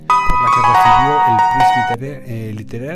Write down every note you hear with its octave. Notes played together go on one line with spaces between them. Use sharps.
B5 D#6
C#6
B5 D#6
G#5 B5
F#5 A#5
F#5 A#5
F#5 A#5
F#5 A#5